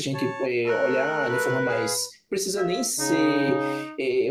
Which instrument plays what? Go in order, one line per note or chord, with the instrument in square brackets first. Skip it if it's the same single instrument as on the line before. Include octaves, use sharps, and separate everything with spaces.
[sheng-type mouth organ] C#5 A5
[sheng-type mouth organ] A3 A4 [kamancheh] A#4 F#6
[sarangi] B4
[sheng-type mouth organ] G#4 F5
[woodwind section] F4 G#4 E5
[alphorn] C#3 [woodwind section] D#4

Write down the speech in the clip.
a gente é, olhar de forma mais. precisa nem ser é,